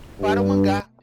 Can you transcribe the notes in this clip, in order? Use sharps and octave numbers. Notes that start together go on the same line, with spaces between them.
G2